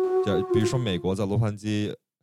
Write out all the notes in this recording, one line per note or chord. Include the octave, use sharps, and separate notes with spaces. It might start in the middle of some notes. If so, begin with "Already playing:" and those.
Already playing: F#4
F4
F4